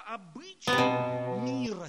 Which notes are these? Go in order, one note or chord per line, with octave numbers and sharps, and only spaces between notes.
B3
C3
B2